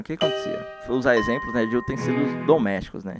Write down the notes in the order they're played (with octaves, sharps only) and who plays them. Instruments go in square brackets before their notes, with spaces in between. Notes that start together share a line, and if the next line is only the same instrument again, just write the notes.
[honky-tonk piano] G4 D#5 F#7
[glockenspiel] C6 A#6
[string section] B2 E3 G#3